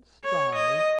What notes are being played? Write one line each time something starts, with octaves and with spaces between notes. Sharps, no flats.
C#5
D#5